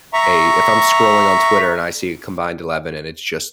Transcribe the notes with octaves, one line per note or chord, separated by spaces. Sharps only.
E5 A#5 C#6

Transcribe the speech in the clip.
a if I'm scrolling on Twitter and I see a combined eleven and it's just